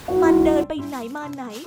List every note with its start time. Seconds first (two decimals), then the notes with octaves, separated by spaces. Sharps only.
0.08 F#4
0.23 E4